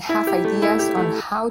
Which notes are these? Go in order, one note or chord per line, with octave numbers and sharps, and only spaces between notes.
E4
G4
A3
E4
G4
A3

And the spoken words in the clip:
have ideas on how